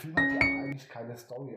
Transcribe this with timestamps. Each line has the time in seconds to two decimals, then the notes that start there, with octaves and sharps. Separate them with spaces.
0.17 C#4 A#6
0.41 C#7